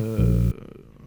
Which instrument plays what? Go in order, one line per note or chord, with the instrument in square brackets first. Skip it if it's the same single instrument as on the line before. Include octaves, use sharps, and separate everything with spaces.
[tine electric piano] A#1